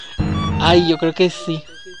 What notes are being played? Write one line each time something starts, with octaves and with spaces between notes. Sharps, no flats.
F#1 F2 G#2 D#3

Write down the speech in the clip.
Ay, yo creo que sí.